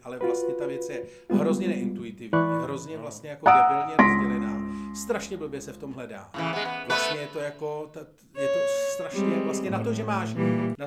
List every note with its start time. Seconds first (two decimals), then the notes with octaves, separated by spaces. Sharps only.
0.21 F4 F#4 B4
1.30 G3 G#3 B3 F4
2.33 E3 E4 D5 B5 C#6 F#6
3.46 F#5 A#5 D#6 E6 D7
3.99 C#2 C6 A#6 B6 D7
6.34 A2 C#3 E3
6.53 G#3 B3
6.65 B3
6.90 A3 B3 B4
8.37 C#5
9.13 G3 G#3 C4
9.67 A2
10.35 A#2 E3 G3